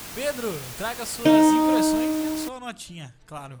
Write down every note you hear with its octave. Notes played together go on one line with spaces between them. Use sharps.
D#4